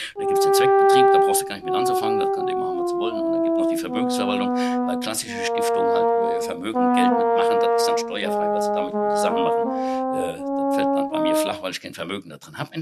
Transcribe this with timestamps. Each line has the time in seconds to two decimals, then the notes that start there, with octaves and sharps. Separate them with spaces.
0.18 G4
1.64 F#4
2.01 G4
2.37 F#4
2.73 F4
3.10 E4
3.82 B3
5.29 A#3
6.75 B3
7.11 A#3
8.20 G#3
8.93 G#3
9.30 A#3
9.66 C4
10.39 C#4
11.12 D#4